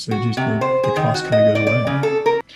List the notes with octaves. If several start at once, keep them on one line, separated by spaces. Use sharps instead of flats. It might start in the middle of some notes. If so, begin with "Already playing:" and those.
F#4
C3
C5
G#4
D#3
F#4
D#5
D5
D5
C#3
A4
A#4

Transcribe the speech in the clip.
So just the, the cost kind of goes away.